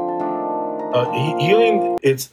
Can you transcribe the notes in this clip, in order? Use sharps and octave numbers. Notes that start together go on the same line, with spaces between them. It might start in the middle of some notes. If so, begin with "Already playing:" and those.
Already playing: D3 F3 C4 G5
A5
D#3 A3 D4
A#5
A5
A#2 F3 A#3 G5
F5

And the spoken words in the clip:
Uh, he, healing, it's.